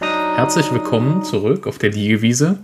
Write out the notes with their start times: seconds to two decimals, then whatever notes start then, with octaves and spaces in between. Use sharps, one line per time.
0.01 F#3 D4 D#4 A#5 D#6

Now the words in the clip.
Herzlich willkommen zurück auf der Liegewiese.